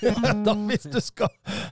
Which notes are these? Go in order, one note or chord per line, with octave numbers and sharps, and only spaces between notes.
G#3
A#3
D3
G#3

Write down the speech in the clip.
da Hvis du skal